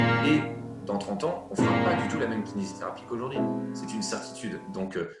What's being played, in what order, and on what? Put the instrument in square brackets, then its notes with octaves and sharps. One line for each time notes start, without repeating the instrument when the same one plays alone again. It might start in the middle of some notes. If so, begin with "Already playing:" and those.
Already playing: [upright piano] F#1 F#2 D#3 G#3 C4 [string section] A#2 A#3
[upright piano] G2 E3 G#3 C4 [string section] A#2 A#3
[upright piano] B2 G#3 C4 E4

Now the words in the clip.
et dans 30 ans, on ne fera pas du tout la même kinésithérapie qu'aujourd'hui. C'est une certitude. Donc,